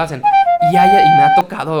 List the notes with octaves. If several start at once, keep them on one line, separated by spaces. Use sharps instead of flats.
G#5
G5
F5
F5
G5